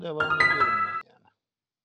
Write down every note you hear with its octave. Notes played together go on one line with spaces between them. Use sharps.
F6
D#6
B6
G#6
E6